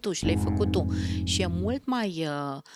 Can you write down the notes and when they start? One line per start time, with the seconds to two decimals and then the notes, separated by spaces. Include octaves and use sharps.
0.23 F1 G#2